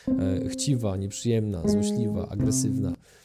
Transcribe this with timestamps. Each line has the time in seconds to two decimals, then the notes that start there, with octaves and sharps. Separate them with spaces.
0.07 C4
1.64 G#3
2.40 C3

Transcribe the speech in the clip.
e, chciwa, nieprzyjemna, złośliwa, agresywna.